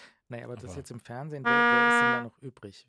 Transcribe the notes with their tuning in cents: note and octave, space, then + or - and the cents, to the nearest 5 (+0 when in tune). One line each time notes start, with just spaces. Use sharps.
A#3 +40